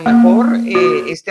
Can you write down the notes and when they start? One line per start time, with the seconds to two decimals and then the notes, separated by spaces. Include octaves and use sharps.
0.06 A#3
0.75 F#4